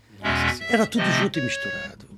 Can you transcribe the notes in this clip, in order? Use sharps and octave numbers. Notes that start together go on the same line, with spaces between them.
E2 B2 G#3 C#4 E5
E5
C3 F3 A3 C4 D#5
C#5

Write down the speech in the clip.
Nossa senhora. Era tudo junto e misturado.